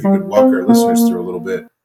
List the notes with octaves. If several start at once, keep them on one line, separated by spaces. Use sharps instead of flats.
G3
C4
A#3